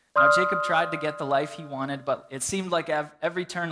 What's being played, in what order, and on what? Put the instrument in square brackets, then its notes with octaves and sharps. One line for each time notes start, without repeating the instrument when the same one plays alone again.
[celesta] D5 C6 D#6 F6